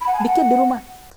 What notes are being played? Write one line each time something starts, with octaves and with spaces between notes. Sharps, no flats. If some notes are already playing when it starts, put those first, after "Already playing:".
B5
F#5
G#5
A5
F#5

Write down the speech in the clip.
pikir di rumah